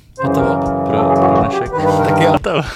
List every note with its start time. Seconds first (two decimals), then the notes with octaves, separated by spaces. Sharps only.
0.19 F#2 C#3 E3 C5
0.38 A#4
0.96 A4
1.09 G#4
1.21 F#4
1.34 F#4
1.53 G4
1.73 D#3 B4
1.75 G2
1.85 B4
1.98 A#4
2.11 A#4